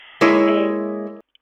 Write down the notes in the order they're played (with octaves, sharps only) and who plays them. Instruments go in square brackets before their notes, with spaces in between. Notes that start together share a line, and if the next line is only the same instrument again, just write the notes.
[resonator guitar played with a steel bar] G#3 A#3 E4 C#5 D#5